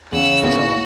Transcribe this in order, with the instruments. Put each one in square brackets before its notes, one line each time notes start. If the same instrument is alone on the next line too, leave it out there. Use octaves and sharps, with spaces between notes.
[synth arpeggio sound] E2 [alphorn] C#3 [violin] F#5 E6
[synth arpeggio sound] C#2 D3 B3 [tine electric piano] G#2 A#3 E4 [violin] F#4